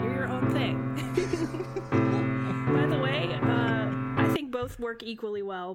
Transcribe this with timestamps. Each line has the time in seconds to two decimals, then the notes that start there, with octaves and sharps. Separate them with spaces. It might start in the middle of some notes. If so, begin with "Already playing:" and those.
Already playing: G2 B2
0.42 A2 C3
1.92 A2 C3
2.67 B2 D3
3.42 A2 C3
4.17 A2 C3